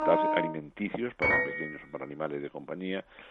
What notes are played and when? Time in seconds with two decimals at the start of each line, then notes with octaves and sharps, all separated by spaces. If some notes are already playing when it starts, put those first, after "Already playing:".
Already playing: D#4
1.22 C#7
1.30 A#6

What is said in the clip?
alimenticios para pequeños para animales de compañía